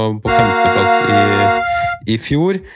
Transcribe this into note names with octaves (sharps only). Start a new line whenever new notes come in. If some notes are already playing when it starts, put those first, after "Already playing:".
A#3 F#4 F5 A#5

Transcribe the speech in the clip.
på 15.-plass i, i fjor.